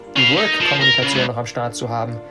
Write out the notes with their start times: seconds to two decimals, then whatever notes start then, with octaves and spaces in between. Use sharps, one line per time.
0.17 C#4 F5
0.38 D#4
0.61 F3
0.81 A#4
1.03 C#3
1.15 C#2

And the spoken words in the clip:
die Work-Kommunikation noch am Start zu haben.